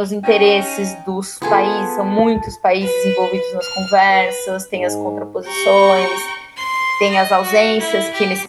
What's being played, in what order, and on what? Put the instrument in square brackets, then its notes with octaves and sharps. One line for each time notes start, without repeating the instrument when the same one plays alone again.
[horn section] C#4 D#4 [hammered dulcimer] G5
[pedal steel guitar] B3 G#5 [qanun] F4 G#4 A4 [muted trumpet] A5
[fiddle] B4
F6
B4
[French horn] G#2
[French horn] G4 [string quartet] G5 A#5 C#6
[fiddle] C6
D#5
F#4
E4
G4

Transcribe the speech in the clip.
os interesses dos países, são muitos países envolvidos nas conversas, tem as contraposições, tem as ausências, que nesse